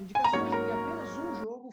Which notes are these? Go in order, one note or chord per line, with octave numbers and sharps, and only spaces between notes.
G#5
A#5
G#2 F#3 A#3 C#4 C#5 C#6
A#4 A#5